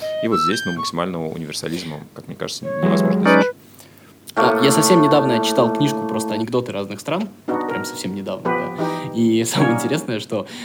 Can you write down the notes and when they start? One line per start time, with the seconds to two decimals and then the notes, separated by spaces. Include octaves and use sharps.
0.01 D#5
0.31 E6
0.51 G6
0.78 C#6
2.64 C#5
2.83 E3 F#3 G#3
3.26 C#4 D#4 B4 D5
4.37 A2 A3 A#3
7.48 B3 D4 D#4 F#4
7.69 A#4
8.45 F3 B3 G4 B4
8.78 E3 D#4 G4
9.55 F#3 G3 A#3 C#4 D#4 C#5